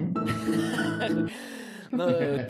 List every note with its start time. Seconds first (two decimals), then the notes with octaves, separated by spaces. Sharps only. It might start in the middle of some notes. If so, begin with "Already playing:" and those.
0.15 A2 E3 E6
0.46 A2 E3
0.78 A2 E3 F#6
1.09 A2 E3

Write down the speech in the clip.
Uhum. No,